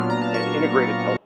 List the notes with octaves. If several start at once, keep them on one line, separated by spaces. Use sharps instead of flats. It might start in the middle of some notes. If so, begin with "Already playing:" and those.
Already playing: A#2 F#3 B3 D4 F4 F6
A#5
A5
C#6